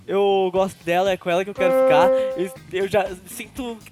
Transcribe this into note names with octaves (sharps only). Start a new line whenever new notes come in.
C4